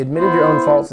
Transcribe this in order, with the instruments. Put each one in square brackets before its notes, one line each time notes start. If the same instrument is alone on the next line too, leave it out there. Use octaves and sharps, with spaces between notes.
[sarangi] B3 [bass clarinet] E4 [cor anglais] C5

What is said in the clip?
admitted your own faults